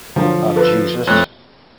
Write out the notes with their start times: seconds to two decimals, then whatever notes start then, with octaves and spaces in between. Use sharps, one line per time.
0.16 D3 F3 F#3 F4
0.56 A4 B4
1.07 F2 A3 C#5 F#6